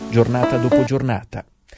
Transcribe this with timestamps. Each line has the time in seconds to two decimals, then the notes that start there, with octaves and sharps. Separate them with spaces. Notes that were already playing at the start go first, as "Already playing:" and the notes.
Already playing: A3 C#4 F#4 A4
0.43 E4
0.72 D4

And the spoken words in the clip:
giornata dopo giornata.